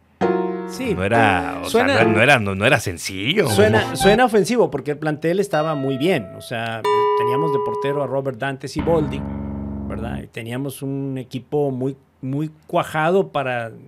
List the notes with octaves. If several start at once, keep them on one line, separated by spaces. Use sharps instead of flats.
F#3 E4 F4 A#4
C#4 A4
F3 A3 E4 F4 G#4
A2 G5 F#6
A#2 C4 B5
G1 F3 G5
E5
G#4 B5
C#2 F#2